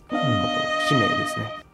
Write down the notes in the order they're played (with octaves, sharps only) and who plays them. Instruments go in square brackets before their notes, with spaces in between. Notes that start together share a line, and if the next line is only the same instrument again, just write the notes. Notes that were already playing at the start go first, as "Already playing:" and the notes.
[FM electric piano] B3 D4 F5 [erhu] D#5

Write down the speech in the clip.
うん。あと使命ですね